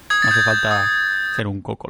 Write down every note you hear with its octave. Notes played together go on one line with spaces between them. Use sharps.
D#6 G#6
A6
G6 G#6
G6
D#6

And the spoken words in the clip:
No hace falta ser un coco.